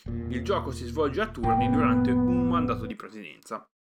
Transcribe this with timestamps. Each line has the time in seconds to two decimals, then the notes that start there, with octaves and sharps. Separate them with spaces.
0.06 E1 A#2
1.43 F1 A2 A#3 G5
1.57 B3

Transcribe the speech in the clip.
Il gioco si svolge a turni durante un mandato di presidenza.